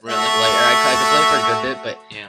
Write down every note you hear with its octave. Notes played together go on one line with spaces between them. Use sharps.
A3 F#4 E5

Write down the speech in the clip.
Really? Like, or I, I could play it for a good bit, but Yeah.